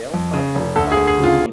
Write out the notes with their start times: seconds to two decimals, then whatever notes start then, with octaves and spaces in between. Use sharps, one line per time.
0.14 F2
0.34 C#3
0.55 F1
0.76 D2 A4
0.92 G#4
0.96 D2
1.07 G#4
1.18 C#3
1.24 F4